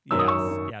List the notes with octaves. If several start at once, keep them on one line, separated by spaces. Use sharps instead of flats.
F#2 D#3 F#3 E6
D#6
C#6 E6
D#3 F#3